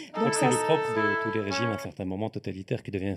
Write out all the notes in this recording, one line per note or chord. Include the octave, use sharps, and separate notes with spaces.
D#4 A4
E4
D#4
E4
C#4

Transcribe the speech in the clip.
Donc, c'est le propre de tous les régimes à un certain moment totalitaire qui devient